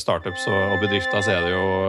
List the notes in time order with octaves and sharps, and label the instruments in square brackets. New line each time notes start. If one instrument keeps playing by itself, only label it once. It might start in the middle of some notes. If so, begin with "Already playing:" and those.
[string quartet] C4 A6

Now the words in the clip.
startups og bedrifter, så er det jo